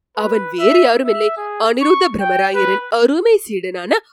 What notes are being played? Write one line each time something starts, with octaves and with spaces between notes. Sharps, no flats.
B4
E5
E5
G#4
C#6
G5
B4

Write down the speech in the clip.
அவன் வேறு யாரும் இல்லை. அனிருத்த பிரமராயரின் அருமை சீடனான